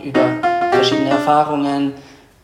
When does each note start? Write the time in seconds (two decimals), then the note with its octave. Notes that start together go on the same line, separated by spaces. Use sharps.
0.14 B2 D#4
0.43 F4
0.61 F4
0.72 B2 G4
0.92 D#4
1.11 D4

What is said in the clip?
über verschiedene Erfahrungen,